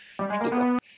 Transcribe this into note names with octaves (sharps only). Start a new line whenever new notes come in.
G3
G#3
A#3
B3